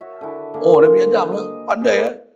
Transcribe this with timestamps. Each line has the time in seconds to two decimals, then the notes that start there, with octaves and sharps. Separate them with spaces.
0.01 F#4 C#5 E5
0.21 D3 E4
0.54 D3 D#3 A#3 G#4
0.68 C5
1.32 D#5
1.81 G#4 A#4 B4 D5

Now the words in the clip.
Oh, Nabi Adam lah. Pandai lah.